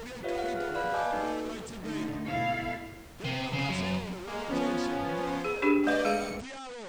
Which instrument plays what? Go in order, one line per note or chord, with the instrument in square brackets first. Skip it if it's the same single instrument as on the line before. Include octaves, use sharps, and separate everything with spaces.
[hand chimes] F4 G4 B4 C#5 E5 F5
F4 F#5
G#4 F6 F#6
B4 D5 F5 B5 F#6
D#5 G#5 A5 D6 E6 G6
A#3 D#4 F#4 B4
[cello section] D3 A3 D#4
G#2 B2 E4 A4 F5
[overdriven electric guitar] C3
C#3
F#2
[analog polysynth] G#3 A#3
F3 B3 C#4
[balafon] G#4
D4 G4 G#4
[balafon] A3 B4 [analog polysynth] D5 D#5
[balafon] G#3 G#4 F5 [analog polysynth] C#7